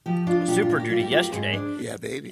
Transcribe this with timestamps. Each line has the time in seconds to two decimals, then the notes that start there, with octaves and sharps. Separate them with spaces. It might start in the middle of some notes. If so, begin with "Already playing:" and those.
0.06 F3 G4
0.27 D4 F4
0.48 A#2 G4
0.62 F4
0.69 A#3
0.76 G4
0.90 G3 F4
1.00 G4
1.11 F4 G4
1.21 G4 A#4
1.32 G#2 G#4 C5
1.53 D4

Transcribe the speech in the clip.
Super Duty yesterday, yeah, baby.